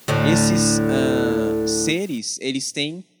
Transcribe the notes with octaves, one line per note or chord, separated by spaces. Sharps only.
D2 A2 D3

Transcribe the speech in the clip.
esses ah, seres, eles têm